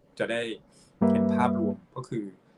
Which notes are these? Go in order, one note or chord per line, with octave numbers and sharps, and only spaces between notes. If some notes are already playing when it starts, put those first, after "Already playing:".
G2 G3 A#3 B4 E5